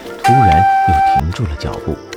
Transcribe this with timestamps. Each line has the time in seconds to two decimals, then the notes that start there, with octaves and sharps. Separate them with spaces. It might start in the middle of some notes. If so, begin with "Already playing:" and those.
0.24 G5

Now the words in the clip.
突然又停住了脚步，